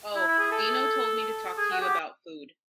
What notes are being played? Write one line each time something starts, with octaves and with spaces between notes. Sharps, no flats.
E4
E4
G#4
A4
G#4
F#4
G4